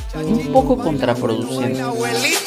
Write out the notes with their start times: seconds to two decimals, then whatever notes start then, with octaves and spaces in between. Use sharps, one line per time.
0.14 D#3 C4
0.27 B3
0.42 D3 C4
0.74 G#2
1.04 B2
1.49 C3
1.94 B2